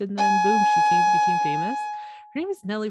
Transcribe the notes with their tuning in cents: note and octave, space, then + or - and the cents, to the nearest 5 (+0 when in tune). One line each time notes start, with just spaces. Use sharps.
G#5 +20